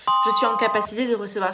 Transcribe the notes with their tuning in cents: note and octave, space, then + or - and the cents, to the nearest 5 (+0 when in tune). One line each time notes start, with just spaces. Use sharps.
G#5 -45 C6 +0 D#6 +0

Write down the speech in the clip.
je suis en capacité de recevoir.